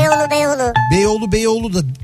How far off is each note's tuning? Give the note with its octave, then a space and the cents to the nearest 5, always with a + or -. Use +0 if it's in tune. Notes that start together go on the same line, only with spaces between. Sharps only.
A5 -30
A5 -20